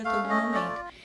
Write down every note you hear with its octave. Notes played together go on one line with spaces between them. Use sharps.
A3 F5
C#4
D#5
A3
D5
F4